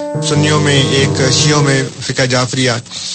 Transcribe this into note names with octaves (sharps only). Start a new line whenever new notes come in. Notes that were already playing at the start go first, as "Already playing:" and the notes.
Already playing: D4
D#3
G2
G2
D#3
G2
D#3
D#3
D#3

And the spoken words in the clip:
سنیوں میں، ایک شیعوں میں، فقہ جعفریہ۔